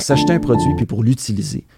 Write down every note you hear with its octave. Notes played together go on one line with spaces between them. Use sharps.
D2 D3 F3 A3 D4 A5
F1 F2 D3 F3 A5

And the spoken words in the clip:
s'acheter un produit puis pour l'utiliser.